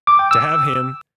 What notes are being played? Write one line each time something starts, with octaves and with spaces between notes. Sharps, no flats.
D6
G5
E6